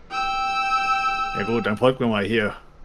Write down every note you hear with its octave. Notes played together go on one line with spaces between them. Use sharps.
G5 E6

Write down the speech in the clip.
Ja gut, dann folgt mir mal hier.